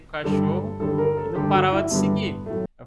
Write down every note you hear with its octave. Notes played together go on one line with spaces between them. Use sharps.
G2 D3 G3 A4
G2 D3 G3 A4
A#4
A4
G2 D3 G3 G4
F#4
E4
G2 D3 G3 B3
A2 F#3 A3